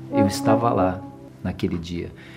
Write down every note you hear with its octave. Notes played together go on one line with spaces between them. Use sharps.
C#4
C#4
C#4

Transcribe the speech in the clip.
Eu estava lá naquele dia.